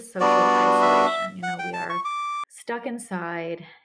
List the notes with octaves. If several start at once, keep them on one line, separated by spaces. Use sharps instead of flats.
G3 B3 D4 F#4 D5
E5
F#5
G5
A5
C#6
D6